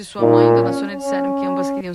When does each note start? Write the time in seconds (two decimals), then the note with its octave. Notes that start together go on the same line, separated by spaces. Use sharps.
0.20 A#2 D#4
0.55 C#4
0.89 C#4